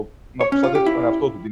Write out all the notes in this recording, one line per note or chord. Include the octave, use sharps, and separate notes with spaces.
C#5
C#4
F4
G4
E4